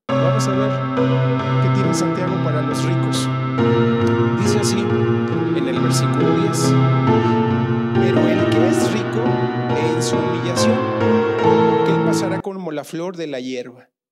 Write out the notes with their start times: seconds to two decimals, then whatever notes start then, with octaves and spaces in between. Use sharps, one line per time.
0.09 C3 C#5
0.53 C3
0.97 C3 B4
1.39 C3
1.84 E3
2.27 C3
2.71 C3
3.15 C3
3.58 A#2 A#4
4.01 A#2
4.45 A#2 G#4
4.90 A#2
5.32 E3
5.76 C3
6.20 E3 G#4
6.64 C3
7.07 A#2 A4
7.50 A#2
7.95 A#2 G4
8.16 D#4
8.39 A#2 E4
8.60 F#4
8.81 B2
9.26 B2
9.69 B2 A#4
10.13 B2
10.56 A2 C5
11.00 A2 A#4
11.39 A#4
11.44 E3 A4
11.88 E3